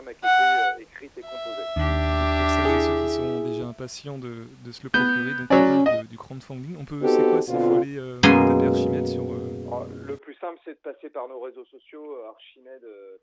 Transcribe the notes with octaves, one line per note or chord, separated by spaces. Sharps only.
F#5
E5
D#2 D4 G4
E4 G#4
B3 G6
F#3 C#4 D5
D#5
B3 C4 D#4 F#4 G4 A4
B2 D3 C4 F4
F#2 B2 G#3 A#3 D#5 G#5